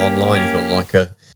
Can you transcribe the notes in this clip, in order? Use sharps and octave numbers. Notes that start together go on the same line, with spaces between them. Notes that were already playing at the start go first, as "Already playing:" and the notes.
Already playing: A#3 C#4 G4
A#3 C#4 G4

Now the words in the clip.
online if you want like a